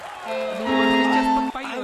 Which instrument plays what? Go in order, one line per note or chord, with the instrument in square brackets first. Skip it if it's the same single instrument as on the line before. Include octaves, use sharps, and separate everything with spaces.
[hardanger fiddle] A3 C5
[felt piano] A3 C4 [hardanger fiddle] G#4 [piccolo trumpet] A#5
[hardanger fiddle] A4 [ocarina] A5